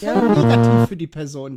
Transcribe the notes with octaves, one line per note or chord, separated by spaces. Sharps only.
G3
A#3
G#3
D3
A#2